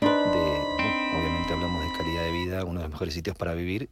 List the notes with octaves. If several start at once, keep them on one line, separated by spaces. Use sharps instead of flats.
D4 D#4 B4 C5 D5 B5
C4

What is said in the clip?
de, bueno, obviamente hablamos de calidad de vida, uno de los mejores sitios para vivir